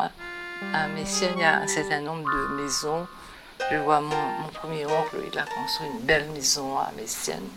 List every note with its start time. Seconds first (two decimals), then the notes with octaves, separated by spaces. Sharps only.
0.19 F4
0.61 G3
1.13 G#4
1.36 C#6
1.59 A5
2.25 C6 C#6 D#6 F6 F#6 A6
3.60 C5 D#5 F#5 G5
4.11 F4 A#4 G5 A5
4.54 D#5
4.88 D#4 A#4 D5 E5
5.06 D5
5.46 A#4 A5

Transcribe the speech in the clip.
Hein. À Messienne, il y a un certain nombre de maisons je vois mon, premier oncle, il a construit une belle maison à Messienne.